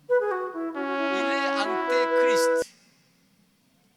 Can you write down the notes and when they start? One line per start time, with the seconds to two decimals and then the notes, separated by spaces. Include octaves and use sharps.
0.09 B4
0.20 G#4
0.31 F#4
0.54 E4
0.76 C#4 F#4
0.86 F#4
0.98 E4
1.09 F#4
1.20 E4
1.65 E4 F#4
1.87 B4
2.09 B4